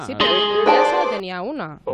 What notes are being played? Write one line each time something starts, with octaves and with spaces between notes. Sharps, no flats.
G#4 C6
B4 C5 D5 G5 A5